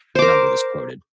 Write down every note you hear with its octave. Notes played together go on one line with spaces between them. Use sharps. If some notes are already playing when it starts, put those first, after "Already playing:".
A#4 C5 D6